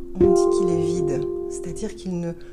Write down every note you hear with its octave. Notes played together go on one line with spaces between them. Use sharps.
F4 G4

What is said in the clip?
on dit qu'il est vide, c'est-à-dire qu'il ne